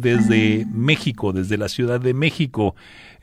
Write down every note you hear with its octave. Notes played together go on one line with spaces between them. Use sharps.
G#3 A#3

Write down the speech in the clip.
desde México, desde la Ciudad de México.